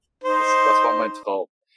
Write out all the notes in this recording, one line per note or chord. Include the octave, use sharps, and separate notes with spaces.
D#4 C5